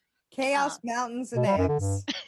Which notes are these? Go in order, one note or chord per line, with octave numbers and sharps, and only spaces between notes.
B2
G3
F#2
D3
G2